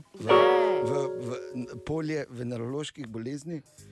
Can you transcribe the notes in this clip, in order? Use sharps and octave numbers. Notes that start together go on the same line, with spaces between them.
F#4 G#4 A#4 C#5 D5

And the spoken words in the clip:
V, Ne. v, v n- polje veneroloških bolezni.